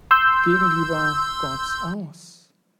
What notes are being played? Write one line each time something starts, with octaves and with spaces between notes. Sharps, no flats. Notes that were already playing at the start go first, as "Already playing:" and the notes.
C6 E6 G6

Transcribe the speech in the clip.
gegenüber Gott aus.